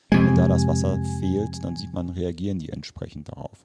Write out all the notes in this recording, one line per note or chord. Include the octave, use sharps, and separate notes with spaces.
F2 C3 G#3 G#5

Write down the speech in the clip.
Wenn da das Wasser fehlt, dann sieht man, reagieren die entsprechend darauf.